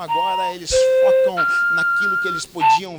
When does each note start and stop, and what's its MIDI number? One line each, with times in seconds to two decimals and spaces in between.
0.08 0.48 82
0.72 1.28 72
1.37 2.37 89
2.61 2.75 81